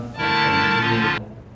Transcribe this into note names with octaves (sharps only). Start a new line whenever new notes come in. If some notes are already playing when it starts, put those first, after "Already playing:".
D3 A3 E4 A#4 A5
D3 F3 C#4 F4